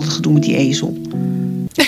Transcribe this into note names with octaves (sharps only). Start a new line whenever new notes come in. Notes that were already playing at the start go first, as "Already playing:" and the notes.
Already playing: D#3 A#3 E4
D#3 A#3 E4
C#3 F#3 B3 F#4